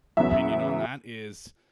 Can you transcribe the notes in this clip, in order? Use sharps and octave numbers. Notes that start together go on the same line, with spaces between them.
E2 C#3 F#3 B3 E5